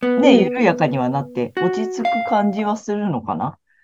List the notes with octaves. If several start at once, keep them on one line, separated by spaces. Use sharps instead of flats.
B3
F#4
F5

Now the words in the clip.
ね、うん緩やかにはなって落ち着く感じはするのかな？